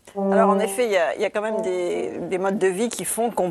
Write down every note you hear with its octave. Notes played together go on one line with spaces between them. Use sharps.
G3
A3
A#3